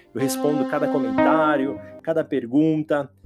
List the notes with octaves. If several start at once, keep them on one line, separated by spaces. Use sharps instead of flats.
C4
D#4